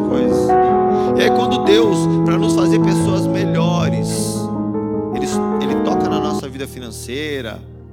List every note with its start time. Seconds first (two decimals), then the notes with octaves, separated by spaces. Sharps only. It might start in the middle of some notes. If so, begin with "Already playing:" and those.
Already playing: B2 G#3 B3 D#4
0.11 B3
0.30 B2
0.49 F#4
0.69 G#3
0.88 G#3
1.07 B3
1.27 F#4
1.46 G#3
1.65 E4
1.84 E3
2.04 G#4
2.23 A3
2.42 E4
2.62 E3
2.81 A3
3.00 A2
3.19 C#4
3.39 E3
3.58 A3
3.77 A2
3.97 A4
4.16 G#3
4.36 G#3
4.55 D#4
4.74 A4
4.94 G#3
5.13 F#4
5.32 G#3
5.52 A4
5.70 D#4
5.90 F#4
6.09 G#3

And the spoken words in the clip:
coisas. E aí quando Deus, para nos fazer pessoas melhores, ele, ele toca na nossa vida financeira,